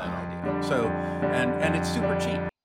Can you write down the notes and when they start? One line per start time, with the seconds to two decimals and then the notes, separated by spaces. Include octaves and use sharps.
0.04 F2
0.44 D3 G3 D4
0.83 F2
1.22 D3 G3 D4
1.62 F2
2.01 D3 G3 D4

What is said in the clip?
that idea. So, and and it's super cheap.